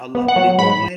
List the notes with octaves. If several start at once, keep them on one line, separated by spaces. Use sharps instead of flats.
B3
F#5
F#3
G#2 B5